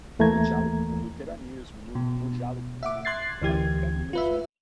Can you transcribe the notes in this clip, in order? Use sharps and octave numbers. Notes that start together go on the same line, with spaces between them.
D#2 E3 A3 A#3 A#5 G#6
B2
E5 F#5 D6
C6 F#6 G#6 A6 C7
D2 E3 G4 G#6
F4 B4 E5